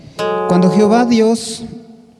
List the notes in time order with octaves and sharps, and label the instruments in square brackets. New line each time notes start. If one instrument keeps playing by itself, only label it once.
[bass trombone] F#3 [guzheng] G#3 [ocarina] A4